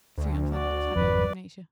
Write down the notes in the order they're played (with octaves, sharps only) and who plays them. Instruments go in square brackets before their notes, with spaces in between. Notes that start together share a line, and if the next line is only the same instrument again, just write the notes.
[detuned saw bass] D2
[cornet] F#4 [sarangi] D5
[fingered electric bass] G#1 F2 [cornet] B4